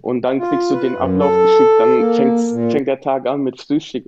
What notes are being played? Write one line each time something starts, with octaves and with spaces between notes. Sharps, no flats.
F4
B4
F#2
A4
A#3
A#2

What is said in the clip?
Und dann kriegst du den Ablauf geschickt, dann fängt, fängt der Tag an mit Frühstück